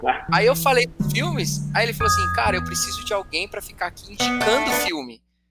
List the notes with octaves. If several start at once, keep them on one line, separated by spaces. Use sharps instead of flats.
E3
D3 F#3 G#3
F2 D#6 G#6
E2 B3
B3
A3
B3 D4 B4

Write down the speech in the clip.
aí eu falei dos filmes, aí ele falou assim, cara, eu preciso de alguém para ficar aqui indicando o filme.